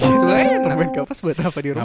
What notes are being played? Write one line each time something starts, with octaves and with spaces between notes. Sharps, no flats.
C4 C5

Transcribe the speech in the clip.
juga enak. Permen kapas buat apa di rumah?